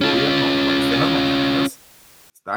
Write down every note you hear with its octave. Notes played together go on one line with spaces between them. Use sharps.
C#4 F4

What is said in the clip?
gobierno. Cuando esté en las mañaneras, está